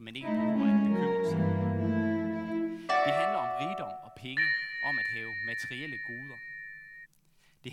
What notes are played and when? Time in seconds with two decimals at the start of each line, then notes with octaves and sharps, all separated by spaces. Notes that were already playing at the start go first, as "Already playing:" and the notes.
0.22 A3 D#4 E4
0.53 G#3 C#4
0.89 F#3 A#4
1.27 G2 E3 A#3 E4
1.72 F3 A3 E4
2.32 E4
2.89 F#4 D5 E5
4.37 A6 A#6 D7